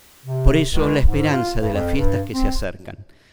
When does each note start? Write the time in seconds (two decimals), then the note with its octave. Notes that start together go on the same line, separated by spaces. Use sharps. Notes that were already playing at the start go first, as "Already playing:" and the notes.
0.26 C3
0.74 C#2
1.06 G#2
1.31 F4
1.61 G2
1.74 F2
1.97 G2
2.34 C4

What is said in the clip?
Por eso la esperanza de las fiestas que se acercan,